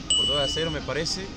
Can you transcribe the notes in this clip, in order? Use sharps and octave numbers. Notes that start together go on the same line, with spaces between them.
F#7